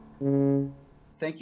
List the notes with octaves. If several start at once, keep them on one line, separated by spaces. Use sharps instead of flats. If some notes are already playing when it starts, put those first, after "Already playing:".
C#3